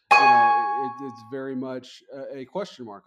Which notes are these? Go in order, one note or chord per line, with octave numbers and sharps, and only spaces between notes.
G#5 C#6